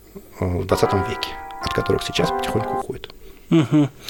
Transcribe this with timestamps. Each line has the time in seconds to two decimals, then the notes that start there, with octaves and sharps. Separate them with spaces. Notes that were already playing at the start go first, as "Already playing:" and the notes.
0.69 F#2 F#4 A#4 B5
0.83 E4 G4 D#5
1.61 F4 D6
2.17 B3 C4 G4 C5
2.59 G#3 G4 G5